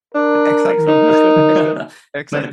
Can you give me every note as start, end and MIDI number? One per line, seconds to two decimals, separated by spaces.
0.14 0.72 62
0.14 1.72 70
0.88 1.89 63